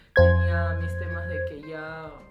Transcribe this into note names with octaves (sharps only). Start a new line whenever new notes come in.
F2 C5 G#6